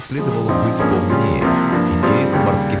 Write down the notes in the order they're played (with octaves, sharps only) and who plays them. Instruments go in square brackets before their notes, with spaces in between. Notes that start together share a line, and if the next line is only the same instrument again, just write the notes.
[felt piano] C#3 F3 G#3
A#1 G#2 F3 C4 D#4
G2 F3 A#3 C#4 G#4
C#3 G3 C#4 F4
C2 C3 F3 A#3 F4
G2 F3 A#3
G2 G3 C4 F4 G#4
D#2 C#3 G3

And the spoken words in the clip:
следовало быть поумнее. Интерес к морским